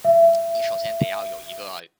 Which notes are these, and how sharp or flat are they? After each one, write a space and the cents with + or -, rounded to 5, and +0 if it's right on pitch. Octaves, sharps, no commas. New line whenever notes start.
E5 +25